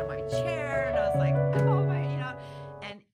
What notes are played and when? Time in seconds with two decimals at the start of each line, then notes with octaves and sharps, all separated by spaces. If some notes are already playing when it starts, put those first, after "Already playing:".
Already playing: C#2 A4 C#5 E5
0.32 B2 C#5 E5
0.73 D2 C#5 E5
0.93 D5 F#5
1.14 C#3 C#5 E5
1.35 B4 D5
1.54 C#3 G#4 B4